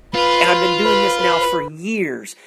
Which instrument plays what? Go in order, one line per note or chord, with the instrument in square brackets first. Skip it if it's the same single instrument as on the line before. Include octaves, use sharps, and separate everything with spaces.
[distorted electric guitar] F4 [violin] B4
[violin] B4
B4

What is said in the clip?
And I've been doing this now for years.